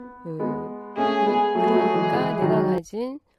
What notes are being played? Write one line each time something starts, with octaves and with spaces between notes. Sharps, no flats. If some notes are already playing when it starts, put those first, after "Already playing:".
Already playing: B3
G#3 B3
A3 C#4 G#4
G#3 B3
F#3 A3 G#4
B3
F#3 A3
E3 G#3
E3 G#3
D#3 F#3